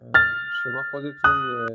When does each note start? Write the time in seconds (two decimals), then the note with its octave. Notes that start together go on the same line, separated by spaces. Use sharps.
0.14 F6 A6
1.24 D#6 F#6